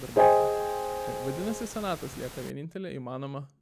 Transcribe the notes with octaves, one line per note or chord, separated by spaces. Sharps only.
G#4 C5 D#5 G5 G#5